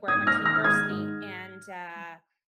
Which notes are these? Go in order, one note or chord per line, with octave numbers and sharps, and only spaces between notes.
D#6 G#6
G#2
F6 A#6
D#3
F6 A#6
F6
G#3 D#6 G#6
G#2